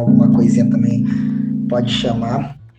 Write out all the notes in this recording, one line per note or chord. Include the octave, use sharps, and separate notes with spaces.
D3 G#3 A#3 C4